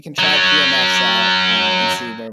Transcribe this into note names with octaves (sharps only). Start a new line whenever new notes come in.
F#3 C#4